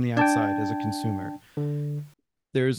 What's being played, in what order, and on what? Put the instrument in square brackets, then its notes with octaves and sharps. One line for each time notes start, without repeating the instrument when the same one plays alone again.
[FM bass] D4 [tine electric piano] G5 A5 G#6
[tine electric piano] D3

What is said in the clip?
the outside as a consumer, there's